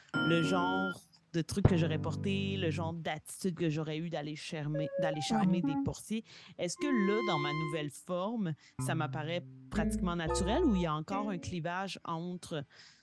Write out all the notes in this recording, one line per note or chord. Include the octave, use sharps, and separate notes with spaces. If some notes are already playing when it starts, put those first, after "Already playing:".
A#2 D#3 C4 F6
F#2
G2 D3 F3 B3
C#5
G5
F#3
C#4
F4 C6
C3
A1 G#3 A3
B1 F4 B4 A5 D#6
A#3 C#4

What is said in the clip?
le genre de truc que j'aurais porté, le genre d'attitude que j'aurais eu d'aller charmer, d'aller charmer des portiers. Est-ce que là, dans ma nouvelle forme, ça m'apparaît pratiquement naturel ou il y a encore un clivage entre